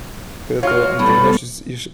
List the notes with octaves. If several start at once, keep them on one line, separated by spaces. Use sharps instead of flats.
F4 F#4 C#5 F6
A2 G3 B3 A4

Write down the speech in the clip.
където Антигнош и